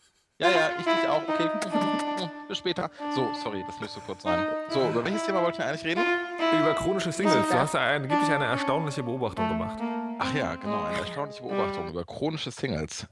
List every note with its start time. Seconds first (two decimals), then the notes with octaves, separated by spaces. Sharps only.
0.44 F4
0.87 E4
1.28 D#4
1.72 D4
2.99 D4
4.26 D#4
4.70 E4
5.12 E4
5.97 F4
6.40 E4
7.24 D#4
8.10 D4
8.52 C#4
9.38 A3
9.80 A#3
10.23 C4
10.65 G#3
11.50 G3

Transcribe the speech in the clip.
Ja, ja, ich dich auch. Okay. Bis später. So, sorry, das musste kurz sein. So, über welches Thema wollten wir eigentlich reden? Über chronische Singles. Du hast eine, angeblich eine erstaunliche Beobachtung gemacht. Ach ja, genau, eine erstaunliche Beobachtung über chronische Singles.